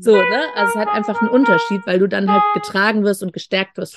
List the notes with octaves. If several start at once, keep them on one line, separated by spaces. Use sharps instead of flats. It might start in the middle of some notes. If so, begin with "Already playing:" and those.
B4
A#4
G#4
A#4
A#4
G#4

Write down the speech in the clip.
so ne? Also es hat einfach einen Unterschied weil du dann halt getragen wirst und gestärkt wirst